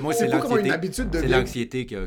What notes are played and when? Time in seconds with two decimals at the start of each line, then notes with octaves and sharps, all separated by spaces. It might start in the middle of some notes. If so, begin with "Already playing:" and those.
0.10 A#4 F5
0.98 G1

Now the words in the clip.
Moi, c'est fou comment une l'anxiété. habitude C'est devient. l'anxiété que.